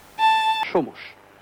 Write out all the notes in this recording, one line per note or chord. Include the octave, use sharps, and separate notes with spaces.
A5